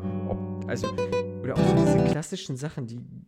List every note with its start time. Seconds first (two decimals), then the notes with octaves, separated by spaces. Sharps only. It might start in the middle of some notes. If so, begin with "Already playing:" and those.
Already playing: G2 F#3
0.84 C5
0.98 B4
1.12 B4
1.56 D2 C3 E3 G3 E4
1.66 F#4
1.77 E4
1.87 D4
1.98 B3